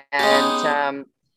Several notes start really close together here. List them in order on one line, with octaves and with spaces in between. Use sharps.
G4 G#3 C#4 B3 D#4